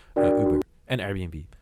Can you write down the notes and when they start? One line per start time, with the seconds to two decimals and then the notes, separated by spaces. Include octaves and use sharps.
0.16 D4 F#4 A#4 D5 G5
0.45 D4 F#4